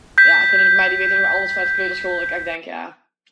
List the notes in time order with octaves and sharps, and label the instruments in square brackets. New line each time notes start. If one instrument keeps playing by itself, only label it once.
[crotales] G6 B6